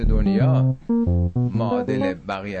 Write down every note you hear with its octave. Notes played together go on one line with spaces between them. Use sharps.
D#1
G3
C3
A#3
F2
B2
A#2
B3
C3
C#4